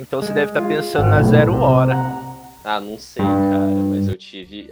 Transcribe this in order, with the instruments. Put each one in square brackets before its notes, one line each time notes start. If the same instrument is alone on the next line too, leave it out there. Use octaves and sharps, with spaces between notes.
[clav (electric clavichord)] G#3
F4
G#1 F#5
B1 A2
C3
F#5 A#5
[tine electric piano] G2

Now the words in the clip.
Então você deve estar pensando na zero hora. Ah, não sei, cara, mas eu tive.